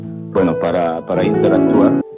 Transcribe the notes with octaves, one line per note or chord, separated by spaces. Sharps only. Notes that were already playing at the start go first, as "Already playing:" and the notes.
Already playing: A2 E3
B4
A2 E3 A4
G#4
F#4
E4
C#4
B3
C#4